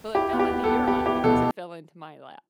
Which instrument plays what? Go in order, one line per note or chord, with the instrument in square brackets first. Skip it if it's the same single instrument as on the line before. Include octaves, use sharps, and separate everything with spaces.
[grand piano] E4 G4
B3
G4
B3
A4
B3
B3 G4
E4 G4
B2 A4